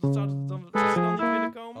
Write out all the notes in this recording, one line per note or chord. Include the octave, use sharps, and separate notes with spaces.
C#3
G#3 G#4 A4 B4
F3 G#4
A#3 E4 E6